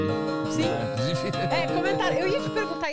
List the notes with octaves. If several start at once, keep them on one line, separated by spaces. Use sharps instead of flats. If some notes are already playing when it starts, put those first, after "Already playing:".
Already playing: D#3
C#3
C#4
G#3
C#3 C4
F3
C3 F3
F4
C#3 F3
C4
D#3 F3
C4
F3
C#4
G#3
C#4